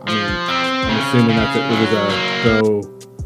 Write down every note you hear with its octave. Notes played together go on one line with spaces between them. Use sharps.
F3
C4
C#3
C#3
F#3
A#3